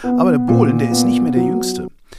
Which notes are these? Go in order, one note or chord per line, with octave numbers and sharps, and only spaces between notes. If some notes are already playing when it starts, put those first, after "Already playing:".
B3
A#2
B3
F#3